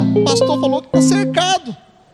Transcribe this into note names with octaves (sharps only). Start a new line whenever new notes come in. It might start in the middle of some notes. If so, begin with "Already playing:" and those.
Already playing: A#2 F3 G#3 C4
G#4
A#4
C5
D#3 C4 C5